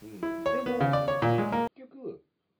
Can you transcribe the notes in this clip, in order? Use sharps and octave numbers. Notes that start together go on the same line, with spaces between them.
E4
C#5
B3
C#3
D5
C#5
A#2
G#3
A#3